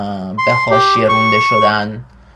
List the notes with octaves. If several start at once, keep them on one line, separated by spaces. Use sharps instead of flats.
C6
G4
C#6